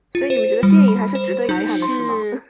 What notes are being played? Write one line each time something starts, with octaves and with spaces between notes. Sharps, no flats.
F4
C5
G3
B5
C5
D#4
C6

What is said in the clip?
所以你们觉得电影还是值得一看的是吗？